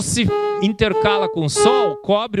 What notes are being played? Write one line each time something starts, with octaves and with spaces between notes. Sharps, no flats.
G#4
A4
G#4